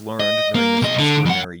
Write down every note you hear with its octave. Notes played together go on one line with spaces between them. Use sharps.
D#5
A#3
B1 D#5
D3
F2 F#5